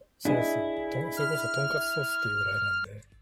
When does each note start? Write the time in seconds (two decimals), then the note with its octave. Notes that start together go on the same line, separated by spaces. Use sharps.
0.25 D4 E4 G#4 D#5
1.17 F6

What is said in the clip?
ソース、とんそれこそとんかつソースっていうぐらいなんで、